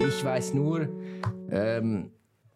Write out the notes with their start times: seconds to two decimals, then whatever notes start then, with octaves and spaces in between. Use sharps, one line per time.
0.01 F#3 A4 F#6